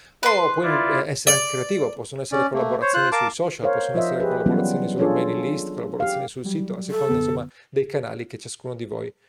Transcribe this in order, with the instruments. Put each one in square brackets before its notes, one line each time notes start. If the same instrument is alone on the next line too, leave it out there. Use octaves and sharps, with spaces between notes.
[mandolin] B4 C6
[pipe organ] E4 F4 D5
[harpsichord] D5
[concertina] C#4 D5
A3 A#3
C5 C#5
F4 C5 F#6
A#4 F5 A5 D6
[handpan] A#4 C5 C#5 F5
F3 F4 C5 D#5 E5
G4 G#4 B4
E3 F#3 G3 B3 C#4 F4
D4 F4 G#4 A4 C#5
G4 F5
[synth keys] F#3 G3
[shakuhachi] A4
[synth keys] F#2 D3 B3